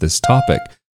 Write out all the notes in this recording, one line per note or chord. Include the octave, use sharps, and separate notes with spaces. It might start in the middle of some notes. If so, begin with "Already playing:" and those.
F5